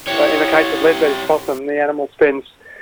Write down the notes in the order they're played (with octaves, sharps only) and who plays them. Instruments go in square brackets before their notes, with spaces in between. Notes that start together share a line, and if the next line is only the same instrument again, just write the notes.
[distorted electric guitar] E4 G4 [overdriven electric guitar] C#5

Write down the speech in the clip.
uh, in the case of leadbeater's possum, the animal spends